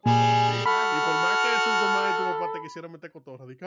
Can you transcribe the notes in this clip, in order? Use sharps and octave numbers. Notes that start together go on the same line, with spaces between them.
A#2 G3 G#3 G#5
F#4 A4 B5 F6